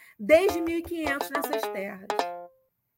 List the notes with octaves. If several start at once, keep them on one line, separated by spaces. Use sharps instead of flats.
F3
F3
F3
E3
B3
A3
G#3
G#3
F3